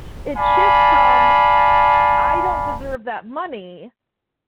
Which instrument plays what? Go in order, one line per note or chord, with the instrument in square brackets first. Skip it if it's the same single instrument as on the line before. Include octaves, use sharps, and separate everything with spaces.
[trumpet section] D5 F5 G#5 A5 B5